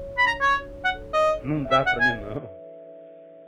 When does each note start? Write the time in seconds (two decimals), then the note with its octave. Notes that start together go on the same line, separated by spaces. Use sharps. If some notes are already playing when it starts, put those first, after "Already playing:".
0.18 B5
0.27 A#5
0.41 C#5
0.85 F#5
1.14 D#5
1.71 E5
1.86 F#5
2.00 G#5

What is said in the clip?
Não dá para mim, não.